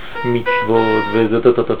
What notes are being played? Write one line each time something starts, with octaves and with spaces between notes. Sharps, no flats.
A#4
B4
A#4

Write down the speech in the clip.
מצוות